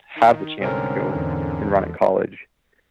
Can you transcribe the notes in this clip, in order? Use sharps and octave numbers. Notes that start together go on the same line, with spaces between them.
D#3
C2 G#2 D3 C4 C#4 A#4
E2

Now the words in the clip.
have the chance to go and run in college